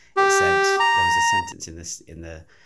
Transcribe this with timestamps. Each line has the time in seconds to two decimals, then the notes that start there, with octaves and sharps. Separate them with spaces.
0.17 G4
0.80 A#5